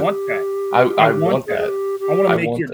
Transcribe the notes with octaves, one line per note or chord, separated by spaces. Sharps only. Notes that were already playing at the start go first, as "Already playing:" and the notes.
Already playing: G4
G4
G#4
G#4
G4
G4